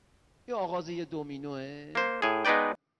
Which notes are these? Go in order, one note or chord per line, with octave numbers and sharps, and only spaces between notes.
A#3 C5
A2 G#4
G#3 B3 D#4 B4 D5 G5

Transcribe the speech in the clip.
یه آغاز یه دومینوه.